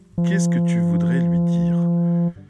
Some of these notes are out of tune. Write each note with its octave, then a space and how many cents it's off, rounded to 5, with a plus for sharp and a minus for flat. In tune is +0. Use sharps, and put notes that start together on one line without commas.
F3 -30